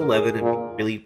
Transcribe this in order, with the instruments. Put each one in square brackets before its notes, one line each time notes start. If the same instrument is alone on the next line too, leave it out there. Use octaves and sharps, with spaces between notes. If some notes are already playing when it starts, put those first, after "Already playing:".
Already playing: [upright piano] A#4
G#4
[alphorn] A#2